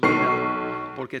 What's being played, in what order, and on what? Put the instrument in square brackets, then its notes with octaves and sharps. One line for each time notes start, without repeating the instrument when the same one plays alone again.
[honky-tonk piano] B1 C#6 C7